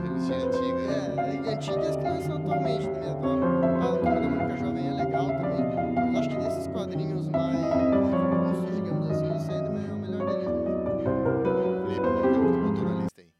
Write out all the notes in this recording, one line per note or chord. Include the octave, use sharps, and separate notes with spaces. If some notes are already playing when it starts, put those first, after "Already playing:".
Already playing: D2 F3 C5
C3
F2 C5
B4
F2 C5
F2
C#3 D5
D2
F5
C#3
D3 E5
D#2 D5
D#5
D3
F#2 F5
D#3
F#3
F5
D#2 E5
D#2
D3
F2 C#5
F3 C5
F2 E5
C5
F#3 B4
E2 F5
E5
C#3
E2 F5
E2
C#3
D#2 F5
C#3 F5
E5
F3 D5
B2 D#5
E2 F5
E2 F5
D3 E5
D#5
F#2
E5
F#2
F#3
D#3
F#3
F2 E5
E3
D#5
F2 E5
D#5
G2 D5
F3 C#5
F3 D5
F#3
G#2
D#3
F#2 D#5
F#2 E5
F#2 D#5
G#2
G#2
F#3
C#5
F#3 D5
E2 D5
F#3 D#5
C2 D5
C2 C5
C2 A#4
F#3 B4
F#3
G2
B4
E2 C5
C3 G4
A4
F3 G#4
G#2
F3